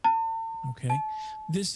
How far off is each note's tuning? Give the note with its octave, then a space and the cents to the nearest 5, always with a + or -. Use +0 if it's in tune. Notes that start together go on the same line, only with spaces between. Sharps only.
A5 +40
A5 -30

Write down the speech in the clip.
Okay. This